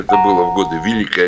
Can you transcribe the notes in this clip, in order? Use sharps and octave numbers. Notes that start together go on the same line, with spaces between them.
F#5 A#5